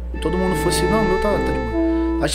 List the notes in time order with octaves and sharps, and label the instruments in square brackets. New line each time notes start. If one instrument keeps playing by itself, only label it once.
[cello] A4
[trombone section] A1 D#3
C2 C4 G4
E4